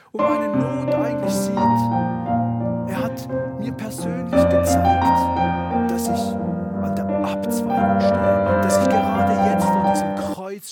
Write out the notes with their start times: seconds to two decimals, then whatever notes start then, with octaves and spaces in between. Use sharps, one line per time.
0.19 D4 C6
0.54 C3
0.88 D4
1.23 G3
1.57 A#2 A#5
1.91 F3 G5
2.26 A#2 F5
2.60 F3 D5
2.95 C3 C5
3.29 C3 C5
3.64 C3
3.98 F3
4.32 F2 D5
4.51 D5
4.67 F2 F5
4.85 G5
5.02 F2 A#5
5.36 F3 G5
5.70 A#3 G5
6.05 G2 F5
6.40 F3
6.74 G2
7.09 D4
7.43 A#3
7.70 G5
7.77 G2 F5
8.00 D5
8.12 G2
8.23 D5
8.46 G2 C5
8.69 D5
8.81 C4
8.92 G5
9.15 G2 F5
9.38 G5
9.50 F3
9.62 A#5
9.84 D4 G5
10.19 D4